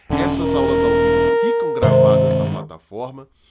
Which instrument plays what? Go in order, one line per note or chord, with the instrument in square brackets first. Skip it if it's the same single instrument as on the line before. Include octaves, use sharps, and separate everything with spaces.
[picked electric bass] E1 C#4 [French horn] D3
[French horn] A#4
[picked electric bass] G2 D#3 G#3 [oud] C3 C5